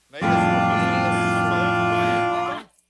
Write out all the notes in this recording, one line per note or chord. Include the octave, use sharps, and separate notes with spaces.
F2 A2 D4 F4 G5